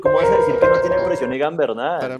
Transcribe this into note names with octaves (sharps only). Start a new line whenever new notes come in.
C5
A#4
B4
C5
C#5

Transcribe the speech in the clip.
¿Cómo vas a decir que no tiene presión Egan Bernal?